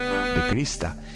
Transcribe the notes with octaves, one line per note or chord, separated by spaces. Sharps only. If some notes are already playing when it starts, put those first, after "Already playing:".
Already playing: B3
G2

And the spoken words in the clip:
de Krista